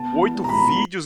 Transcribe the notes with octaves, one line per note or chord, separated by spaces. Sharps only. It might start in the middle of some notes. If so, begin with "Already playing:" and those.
Already playing: B3 A5
E3
G3
A#5
B5
B3